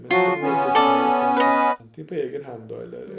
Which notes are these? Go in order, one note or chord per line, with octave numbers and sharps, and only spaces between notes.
F3 F#3 F4 F#4
B3 C#4
A4 D5
B4 D#5